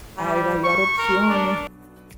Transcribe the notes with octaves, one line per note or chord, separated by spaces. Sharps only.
G3
C#6
A#4
D4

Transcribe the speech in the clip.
a evaluar opciones,